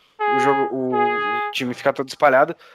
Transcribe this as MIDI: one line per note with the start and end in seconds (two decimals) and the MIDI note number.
0.20 0.68 68
0.93 1.49 68